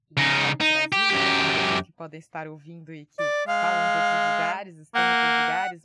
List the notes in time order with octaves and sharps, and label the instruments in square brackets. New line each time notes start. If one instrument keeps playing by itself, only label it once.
[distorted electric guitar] C#3 D#4
D#4
G4
F#2 G4
[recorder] D5
[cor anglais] G#3 [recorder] F5
[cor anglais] A#3 [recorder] F#5